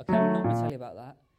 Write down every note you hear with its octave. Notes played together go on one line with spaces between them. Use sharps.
F#3 A3
A#2